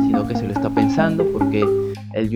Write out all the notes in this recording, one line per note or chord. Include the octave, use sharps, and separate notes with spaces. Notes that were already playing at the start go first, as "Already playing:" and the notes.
Already playing: C#4
A#3
A#3
C#4
C#4
G#3
G4
C#4
G4